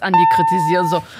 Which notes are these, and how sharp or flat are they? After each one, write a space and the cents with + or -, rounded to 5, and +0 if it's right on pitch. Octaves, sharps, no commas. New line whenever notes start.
A5 +35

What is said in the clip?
an dir kritisieren, so,